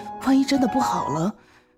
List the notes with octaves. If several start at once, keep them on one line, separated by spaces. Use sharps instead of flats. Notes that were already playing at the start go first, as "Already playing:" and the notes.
Already playing: G#3 G#5
F#5
G#5
A#5
B5